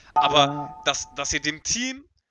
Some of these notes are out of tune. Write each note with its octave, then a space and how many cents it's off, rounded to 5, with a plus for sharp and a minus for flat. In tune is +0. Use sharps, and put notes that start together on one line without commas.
F#5 +0 A5 +0 D#6 +0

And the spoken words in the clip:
Aber ja, dass, dass ihr dem Team,